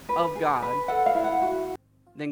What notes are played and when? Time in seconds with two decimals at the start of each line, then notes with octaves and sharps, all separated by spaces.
0.09 B4
0.35 G#4
0.62 B4
0.88 A4 F#5
1.06 F5
1.15 E4
1.24 F#5
1.42 F#4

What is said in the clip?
of God, then